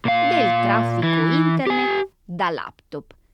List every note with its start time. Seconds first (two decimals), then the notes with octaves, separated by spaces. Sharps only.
0.05 A#2 F5
1.03 E3
1.67 G4 G#5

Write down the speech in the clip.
del traffico internet da laptop